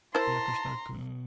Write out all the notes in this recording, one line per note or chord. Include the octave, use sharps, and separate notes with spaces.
E4 A#4 C5 A5 A#5 C6